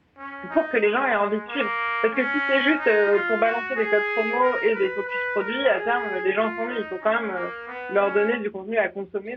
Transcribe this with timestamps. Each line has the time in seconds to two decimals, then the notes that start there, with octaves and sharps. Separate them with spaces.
0.18 C#4
0.50 D#4
0.82 G#3
1.48 A#3
2.13 C#4
2.79 D#4
3.11 F4
3.43 F#4
3.76 G#4
4.42 A#4
4.74 B4
5.06 B4
5.39 A#4
5.72 G#4
6.37 F4
6.69 D#4
7.02 C#4
7.35 A#3
7.67 B3
8.00 C#4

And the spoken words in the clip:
pour que les gens aient envie de suivre. Parce que si c'est juste euh, pour balancer des codes promo et des focus produits, à terme, les gens s'ennuient. Il faut quand même leur donner du contenu à consommer.